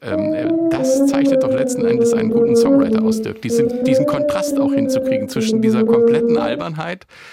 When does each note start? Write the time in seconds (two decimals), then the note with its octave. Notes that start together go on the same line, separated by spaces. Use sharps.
0.11 D#4
0.45 E4
0.79 C4
0.96 C#4
1.13 C#4
1.29 C4
1.47 C4
1.63 B3
1.80 A#3
1.97 A#3
2.14 A3
2.31 A#3
2.48 A#3
2.65 C#4
2.82 A3
3.50 A#3
3.66 B3
3.84 C4
4.00 D4
4.17 D4
4.51 C#4
4.85 C4
5.02 C4
5.36 A3
5.53 A3
5.87 A#3
6.21 A#3
6.37 D4